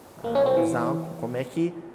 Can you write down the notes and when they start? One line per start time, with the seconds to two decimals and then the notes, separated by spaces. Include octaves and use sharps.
0.24 A#3
0.35 C#4
0.46 C4
0.57 E3